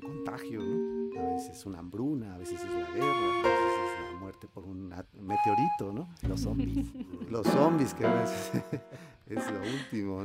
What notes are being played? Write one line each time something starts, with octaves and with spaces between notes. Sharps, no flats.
C#4 A#4
A#3 G4
C4 A4 A#4 F#5
F4
C#6
A#4 C5 C6
G#5
A1 C#4
E3 F#3 A3 C4 D4
F#3 A#3 B3 E4 F5
C4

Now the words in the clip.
contagio, ¿no? a veces es una hambruna, a veces es la guerra, a veces es la muerte por un meteorito, ¿no? Los zombies. Los zombies, que ahora es, lo último,